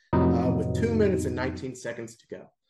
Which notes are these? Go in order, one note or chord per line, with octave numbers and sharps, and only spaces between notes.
F2 A2 C3 F#3 B3 D#4